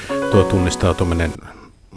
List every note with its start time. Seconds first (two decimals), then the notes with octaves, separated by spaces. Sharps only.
0.09 C#3 C#5
0.22 B4
0.33 F#3 C#5
0.57 B3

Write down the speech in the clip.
tuo tunnistautuminen